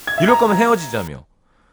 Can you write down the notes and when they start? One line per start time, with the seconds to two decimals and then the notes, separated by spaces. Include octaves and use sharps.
0.07 G#6
0.18 E5
0.28 A#5